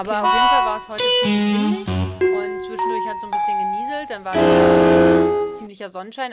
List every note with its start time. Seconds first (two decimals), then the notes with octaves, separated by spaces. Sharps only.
0.23 F#4 B5
1.00 B4
1.25 G#3
1.88 F#2
2.21 F#4
2.79 A#5
3.33 G#5
4.35 F2 D4 E4 G#4 C5